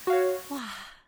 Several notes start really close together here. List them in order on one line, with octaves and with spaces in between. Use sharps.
F#4 F5 C#5